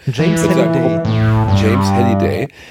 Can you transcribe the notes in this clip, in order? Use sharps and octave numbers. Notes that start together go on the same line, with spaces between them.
E3
A2
G2